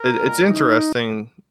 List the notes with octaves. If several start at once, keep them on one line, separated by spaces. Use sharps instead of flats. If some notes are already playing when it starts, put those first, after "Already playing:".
Already playing: A#4
A#2 G#3 B3
C#3 E3 G3 D#4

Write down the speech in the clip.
It, it's interesting,